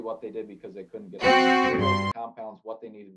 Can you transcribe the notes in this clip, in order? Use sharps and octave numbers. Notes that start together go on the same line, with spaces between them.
C4 F#4
G2 C6